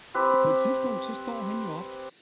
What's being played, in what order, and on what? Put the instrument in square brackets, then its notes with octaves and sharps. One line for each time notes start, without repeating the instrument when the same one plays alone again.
[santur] C4 G4 B4